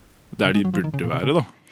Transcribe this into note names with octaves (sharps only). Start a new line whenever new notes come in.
C#3
G#3
F#3
F3
D#3
C#3
A#2
C3
C#3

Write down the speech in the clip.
der de burde være, da.